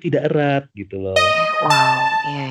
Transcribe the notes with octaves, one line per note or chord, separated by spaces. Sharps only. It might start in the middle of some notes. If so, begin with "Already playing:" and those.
D#5
A5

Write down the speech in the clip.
tidak erat gitu loh. Iya, wow, iya